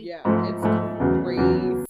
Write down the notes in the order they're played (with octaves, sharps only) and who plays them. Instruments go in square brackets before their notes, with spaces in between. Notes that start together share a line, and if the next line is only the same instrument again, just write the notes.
[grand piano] G#2 F3 A3
G#2 F3 A3
E2 C#3 F#3
E2 C#3 F#3